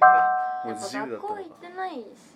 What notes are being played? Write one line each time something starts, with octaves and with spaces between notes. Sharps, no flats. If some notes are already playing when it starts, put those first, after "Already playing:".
D#5 F#5 C6 D6 E6 G6